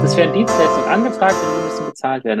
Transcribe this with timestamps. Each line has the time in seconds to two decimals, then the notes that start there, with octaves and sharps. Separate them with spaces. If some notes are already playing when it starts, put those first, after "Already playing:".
Already playing: C2 C3 G3 D4 F4
0.48 A2 A3 C4 F4
1.29 A2 A3 C4 F4